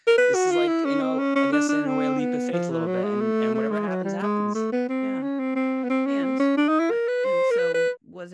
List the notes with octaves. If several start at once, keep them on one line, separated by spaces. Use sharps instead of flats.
A#4
B4
F#4
F4
E4
C#4
C4
C#4
C#4
D4
D4
C4
B3
F3
E3
F#3
G#3
A3
A3
G#3
F#3
G3
G#3
A3
B3
C4
C#4
C4
C4
B3
C4
C#4
C4
C#4
D4
D#4
E4
A#4
B4
C5
A#4
B4
B4